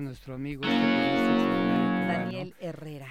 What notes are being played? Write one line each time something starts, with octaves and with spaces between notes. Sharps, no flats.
F#1 F#3 A#3 C#4